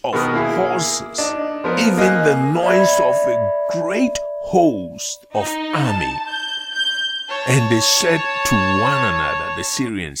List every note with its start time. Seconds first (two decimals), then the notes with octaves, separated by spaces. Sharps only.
0.13 B2 D#3 B3 A#4 D#6
0.34 A#3 E4 G#4
1.18 D4 D#4
1.64 F3 B3 A#4
1.97 A#3 D#5 G#5 F#6
2.63 D5 E5 B5 G#6
5.35 D#4
5.86 A5
6.27 G6
6.74 G6
7.28 C#5 A5